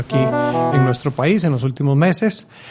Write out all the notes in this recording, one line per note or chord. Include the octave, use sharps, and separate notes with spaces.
B2 A3
D4
E3
F#4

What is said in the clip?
aquí en nuestro país en los últimos meses.